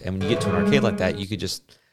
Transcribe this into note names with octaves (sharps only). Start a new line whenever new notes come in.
D3
E3
C#3
G#3